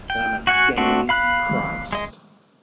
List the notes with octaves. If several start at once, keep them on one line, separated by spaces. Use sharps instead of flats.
G5
F#4 F#5 G#5
A3 C4 D4 F#4
F5 B5 F#6
G#3 D#5